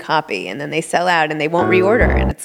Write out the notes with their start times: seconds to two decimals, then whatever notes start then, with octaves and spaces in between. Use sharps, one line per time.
1.59 A2 F#4
2.01 C2